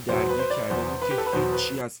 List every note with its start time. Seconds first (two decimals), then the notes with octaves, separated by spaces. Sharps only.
0.09 E2 B2 F#3 C5
0.29 B4
0.39 C5
0.50 D5
0.70 E2 B2 F#3 C5
1.02 B4
1.11 G4
1.18 A4
1.26 B4
1.33 E2 B2 F#3 C5
1.53 B4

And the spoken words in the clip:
درگیر کرده بود که هیچی از